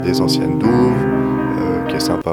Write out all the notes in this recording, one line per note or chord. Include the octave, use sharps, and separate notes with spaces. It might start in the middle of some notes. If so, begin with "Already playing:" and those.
Already playing: C3
D#3
D#3
C#2
C3
D#4
D#4
A#3
D#4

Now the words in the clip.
des anciennes douves, qui est sympa